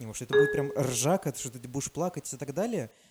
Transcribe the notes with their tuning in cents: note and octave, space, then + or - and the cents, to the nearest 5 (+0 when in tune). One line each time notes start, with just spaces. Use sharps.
G#4 +15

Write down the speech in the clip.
него, что это будет прям ржака, что ты будешь плакать и так далее.